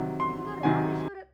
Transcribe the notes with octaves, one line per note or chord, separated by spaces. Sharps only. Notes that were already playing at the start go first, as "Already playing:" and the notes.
Already playing: C3 D#3 F#3
C6
C3 D#3 F#3 G#5